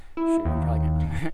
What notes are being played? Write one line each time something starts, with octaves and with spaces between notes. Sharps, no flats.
E4
D#2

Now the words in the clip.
shoot. I'm probably gonna.